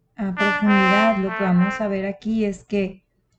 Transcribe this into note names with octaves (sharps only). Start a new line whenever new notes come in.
D4
C4
A3
C4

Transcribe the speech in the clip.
a profundidad, lo que vamos a ver aquí es que